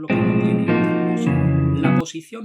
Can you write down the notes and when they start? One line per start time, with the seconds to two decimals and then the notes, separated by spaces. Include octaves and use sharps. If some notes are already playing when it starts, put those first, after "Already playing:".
0.10 B1 A2 F3 G#3 C4
0.68 F3 A#3 D#4 F#4
1.27 F2 C#3 E3
1.84 C#3 F#3 B3